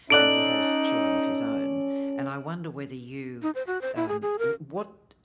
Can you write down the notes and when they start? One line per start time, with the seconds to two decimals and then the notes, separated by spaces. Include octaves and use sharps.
0.10 C#4 D#4 A4 D5 F#6 D7 F#7
3.42 D#4
3.55 C5
3.67 F#4
3.81 C5
3.96 E4
4.08 G#4
4.22 G#4
4.39 A#4